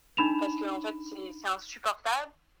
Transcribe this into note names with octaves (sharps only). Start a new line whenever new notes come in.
D4 D#4 B5 E7 F7